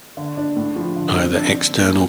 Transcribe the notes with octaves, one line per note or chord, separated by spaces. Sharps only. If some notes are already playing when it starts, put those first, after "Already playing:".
D3
D4
A2
F3
D3
C4
D4
D4
A#3